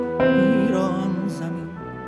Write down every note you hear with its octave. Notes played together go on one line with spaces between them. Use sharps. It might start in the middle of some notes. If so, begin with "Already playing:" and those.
Already playing: B3
C4